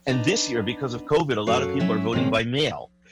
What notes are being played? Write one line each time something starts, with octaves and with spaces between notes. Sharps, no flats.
B3 D4 D#4
F#2 A3 C#4 F#4 F5
F#3 C#4 E4 E5
C3 D#3 G#3 A#3 C#4